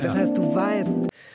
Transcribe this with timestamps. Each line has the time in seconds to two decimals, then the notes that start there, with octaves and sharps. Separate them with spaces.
0.02 C4
0.16 A#3 D4
0.43 E4
0.86 F3 G#3 B3 G4